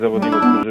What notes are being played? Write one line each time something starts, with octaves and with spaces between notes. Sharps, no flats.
G3
D4
E4
B3 D4